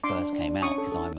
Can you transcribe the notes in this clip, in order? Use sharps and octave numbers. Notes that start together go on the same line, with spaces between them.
D4 C6 D6
D4
D4
D4
C#4 C#6 D#6
A4
A4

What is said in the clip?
first came out because I'm